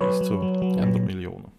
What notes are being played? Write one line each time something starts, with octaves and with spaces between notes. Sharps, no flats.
F#3 B4 C#5
F#3
F#3
F#3
A#2